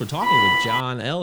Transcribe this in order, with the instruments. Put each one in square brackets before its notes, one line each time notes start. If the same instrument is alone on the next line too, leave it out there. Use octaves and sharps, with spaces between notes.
[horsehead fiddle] B5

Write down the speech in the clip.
We're talking with John L.